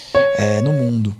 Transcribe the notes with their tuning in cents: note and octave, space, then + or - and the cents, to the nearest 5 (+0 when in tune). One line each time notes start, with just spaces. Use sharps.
C#5 +0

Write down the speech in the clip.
é, no mundo.